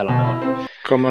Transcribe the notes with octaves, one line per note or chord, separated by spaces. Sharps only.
B2
E4
C4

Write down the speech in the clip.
a lo mejor. como